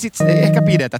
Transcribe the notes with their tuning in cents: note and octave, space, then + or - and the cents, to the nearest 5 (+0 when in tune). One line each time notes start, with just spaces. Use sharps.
D#3 +20 F#3 -35 D#5 -10